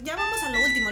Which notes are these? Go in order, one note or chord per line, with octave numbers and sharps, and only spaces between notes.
A5
B6